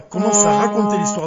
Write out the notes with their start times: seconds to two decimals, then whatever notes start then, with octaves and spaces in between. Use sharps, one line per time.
0.15 G#3
0.71 G#3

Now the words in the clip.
commence à raconter l'histoire